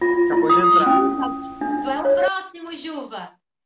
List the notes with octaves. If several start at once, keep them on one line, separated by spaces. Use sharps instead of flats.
F4
E4
D#6
C#4
D4
C#5